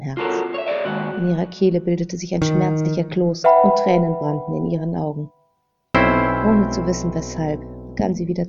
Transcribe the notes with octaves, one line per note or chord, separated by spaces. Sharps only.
F4 F#4 A4 A#4 C#5
C#5 E5
G#4 C#5 D5 E5
D#2 G#2 F#4
D#3
B4 E5 F#5 G5 B5
B1 C4 C#4 E4 C5